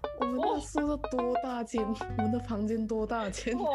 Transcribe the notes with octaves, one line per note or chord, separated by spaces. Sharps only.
D5
C#5
G#4
D4
D#5
F4
F5
C4
F#4
F#5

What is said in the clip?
我们的宿舍多大间？我们的房间多大间？